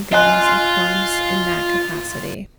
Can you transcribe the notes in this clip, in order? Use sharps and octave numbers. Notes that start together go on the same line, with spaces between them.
F4 D#5 G#5 F#6